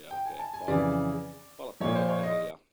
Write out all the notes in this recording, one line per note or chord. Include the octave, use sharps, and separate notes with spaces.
G5
G#5
A5
G#5
F2 C#3 E3 D5
A#2 F3 C#5
C5
C#5
D#5